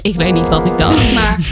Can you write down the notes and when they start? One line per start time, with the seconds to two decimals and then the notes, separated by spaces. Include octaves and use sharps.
0.17 F3 G#3 A#3 B3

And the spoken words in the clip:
Ik weet niet wat ik dacht. Maar